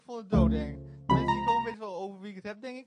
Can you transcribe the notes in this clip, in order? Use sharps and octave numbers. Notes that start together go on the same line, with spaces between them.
C#2 C#3 F3 A3
C#2 C3 F3 G#3 B5
A#5
A#5